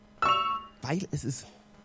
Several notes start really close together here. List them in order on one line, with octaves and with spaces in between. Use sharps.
E6 C#6 F7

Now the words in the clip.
Weil es ist,